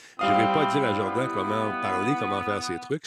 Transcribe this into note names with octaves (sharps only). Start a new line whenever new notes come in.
G3 C4 E4 F5 D#6
B3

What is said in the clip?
Je n'irai pas dire à Jordan comment parler, comment faire ses trucs.